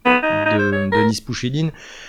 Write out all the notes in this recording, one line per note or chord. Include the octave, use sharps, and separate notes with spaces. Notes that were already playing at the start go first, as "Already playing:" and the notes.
B3
D#4
D#4
C5
C#5
A#4